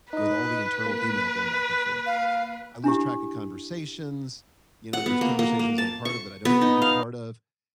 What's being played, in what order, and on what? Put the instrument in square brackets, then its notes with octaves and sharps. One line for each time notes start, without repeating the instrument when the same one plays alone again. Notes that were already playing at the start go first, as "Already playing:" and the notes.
[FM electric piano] D#4 D#5 [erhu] B4
[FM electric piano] A#3
[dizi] F5
[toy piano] D4 E4 G4
[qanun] F#5
B3
A#3
A#3
A#3
A5
C#6
B3
D#4
F5